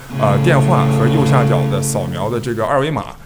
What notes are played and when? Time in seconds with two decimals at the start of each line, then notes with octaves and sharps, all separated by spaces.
0.10 A2 C#3